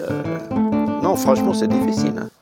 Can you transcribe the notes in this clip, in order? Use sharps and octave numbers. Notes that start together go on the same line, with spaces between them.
D3
E3
C4
A3
D4
D4
D4
C4
A3
C4
A3
C4
A3
D3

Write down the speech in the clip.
euh, Non, franchement, c'est difficile. hein.